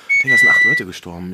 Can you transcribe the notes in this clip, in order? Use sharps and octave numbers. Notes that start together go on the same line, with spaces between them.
C#7
B6